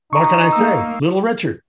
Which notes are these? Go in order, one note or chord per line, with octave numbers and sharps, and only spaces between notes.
D#4 A#5 C#6
A#3 E6